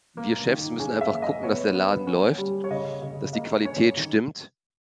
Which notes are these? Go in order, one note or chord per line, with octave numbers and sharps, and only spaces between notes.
A#3
D#3
C#4 G#4
E5
A#3
D#5
B3 C#5
B3
C#4
G3
C#5
C#3 D#5
C#3 D#5
A#3 D#5
C#4 C#5
D#3